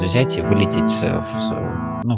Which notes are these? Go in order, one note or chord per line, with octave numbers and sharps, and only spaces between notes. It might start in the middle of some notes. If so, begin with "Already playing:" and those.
Already playing: E3
G3
A2
A2
A2
A2
E2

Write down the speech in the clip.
взять и вылететь в, ну,